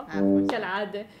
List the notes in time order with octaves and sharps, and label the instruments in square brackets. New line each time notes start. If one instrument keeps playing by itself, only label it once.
[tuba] G2